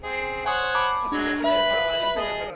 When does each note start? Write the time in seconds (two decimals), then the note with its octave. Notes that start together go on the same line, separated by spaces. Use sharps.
0.03 C4 G#4
0.46 C5 C#5 F#5 G#5 D#6
0.75 A5 B5 D6
1.12 F#3 G#3 D4 C#5
1.44 B4 E5 B5
2.16 G#4 D#5 A5